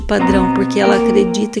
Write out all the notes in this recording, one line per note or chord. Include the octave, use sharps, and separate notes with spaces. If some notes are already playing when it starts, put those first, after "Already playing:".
B2 B3 C4 D#5 A#5
A#3 A#4 G5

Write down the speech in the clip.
padrão, porque ela acredita